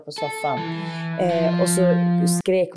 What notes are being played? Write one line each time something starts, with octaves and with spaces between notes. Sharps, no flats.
A4
E3
F3